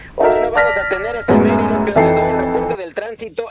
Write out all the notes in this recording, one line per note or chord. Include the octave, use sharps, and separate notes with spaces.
D#4 F#4 A4 A#4 E5
D5 A5 F6 A#6 B6
F#2 A2 G#3 B3
F2 E3 D#4 A4 G5 C7